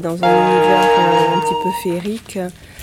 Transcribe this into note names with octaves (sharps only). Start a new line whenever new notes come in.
D#3 F5 G#5 A#5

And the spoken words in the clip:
dans un univers euh, un petit peu féerique